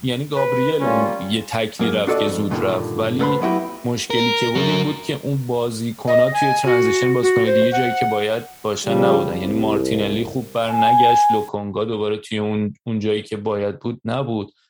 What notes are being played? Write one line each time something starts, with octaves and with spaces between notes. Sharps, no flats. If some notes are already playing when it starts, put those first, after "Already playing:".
B4
G3 A#3 C#4 F4
F#2 A#3 G#4
D4 F#4 A4 C5 D5 D#5
F2
D2 G2 A#2 D3 D#3
D2 A3 A4 B4 C5 B5
F#3 B3 E4 F#4 G4
A#4
F#3 A#4
D#5
G#5
F#4
F#4
C5
F#5
C#3 F3 G3
C2
G#5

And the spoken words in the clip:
یعنی گابریل اون یه تکلی رفت که زود رفت. ولی مشکلی که بود این بود که اون بازیکن توی ترانزیشن بازیکن دیگه جایی که باید باشن نبودن. یعنی مارتینلی خوب بر نگشت لوکونگا دوباره توی اون اون جایی که باید بود نبود.